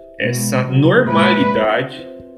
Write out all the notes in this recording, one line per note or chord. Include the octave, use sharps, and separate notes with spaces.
B2 G#3
C#3 F#3
A#2 G#3 B4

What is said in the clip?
essa normalidade